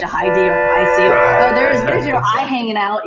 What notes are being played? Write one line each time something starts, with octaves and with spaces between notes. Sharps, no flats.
F4 B4 D5 A5